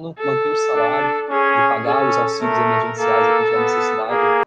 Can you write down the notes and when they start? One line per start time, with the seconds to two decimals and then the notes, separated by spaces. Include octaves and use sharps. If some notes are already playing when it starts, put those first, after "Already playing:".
0.19 A4
0.75 D4
1.30 C#4 G#4
1.87 C#4 A4
2.42 A3 A#4
2.98 A#3 A4
3.54 B3
4.10 A#3 G#4